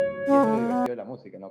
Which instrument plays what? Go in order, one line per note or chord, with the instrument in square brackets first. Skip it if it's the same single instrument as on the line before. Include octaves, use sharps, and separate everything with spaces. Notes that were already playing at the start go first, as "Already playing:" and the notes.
Already playing: [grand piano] C#5
[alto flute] C#4
A3
A#3
B3